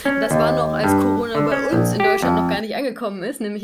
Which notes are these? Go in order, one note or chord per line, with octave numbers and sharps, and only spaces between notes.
C#4
D#2
G2
D3
C#4
A#1
G4
F2